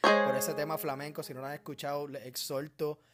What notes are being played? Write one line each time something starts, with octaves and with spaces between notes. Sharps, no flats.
G#3 G#4 C5 C#5